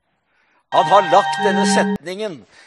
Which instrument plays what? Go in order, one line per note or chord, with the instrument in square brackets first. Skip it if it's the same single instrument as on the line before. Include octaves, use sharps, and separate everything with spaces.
[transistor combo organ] G5 A#5
[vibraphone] G3 G#4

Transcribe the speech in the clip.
Han har lagt denne setningen